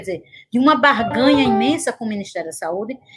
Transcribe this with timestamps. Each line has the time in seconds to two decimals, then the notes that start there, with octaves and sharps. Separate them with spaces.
0.99 F5
1.11 D4
1.22 C5
1.34 A4
1.45 G4